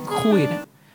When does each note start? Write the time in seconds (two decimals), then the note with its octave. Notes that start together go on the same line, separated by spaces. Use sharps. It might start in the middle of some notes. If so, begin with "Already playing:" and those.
Already playing: D#3 B3
0.11 G#4
0.32 D4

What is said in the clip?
คุยนะ